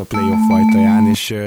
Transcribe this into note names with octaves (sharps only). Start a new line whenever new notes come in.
A3 E6
A3
A3
A3
A3